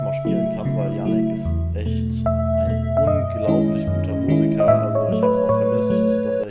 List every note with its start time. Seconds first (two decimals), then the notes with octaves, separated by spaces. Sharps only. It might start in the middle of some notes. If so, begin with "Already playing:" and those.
Already playing: C#3 E5
0.25 F#3 A3 E4
0.65 C#3
1.06 F#3 A3 E4
1.45 E2
1.86 B2 A3
2.26 E2 E5
2.67 B2 A3
2.97 E5
3.07 F#2 D#5
3.47 D#3 G#3 C#4 E4
3.87 F#2
4.28 D#3 G#3 C#4 E4
4.60 D#5
4.68 A2 E5
4.95 C#5
5.09 F#3 A3
5.23 B4
5.49 A2 C#5
5.90 F#3 A3